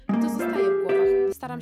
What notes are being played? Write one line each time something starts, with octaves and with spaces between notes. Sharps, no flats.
G#3 A#3
F4 C5 C#5 E5 F5
G4 G#4
B3 G4 E5